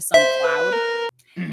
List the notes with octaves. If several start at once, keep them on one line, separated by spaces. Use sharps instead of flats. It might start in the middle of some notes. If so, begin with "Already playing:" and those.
C5 E5
B4
A#4